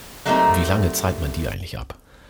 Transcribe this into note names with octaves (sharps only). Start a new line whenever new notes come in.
F#3 G3 A3 A#3 C4 D#4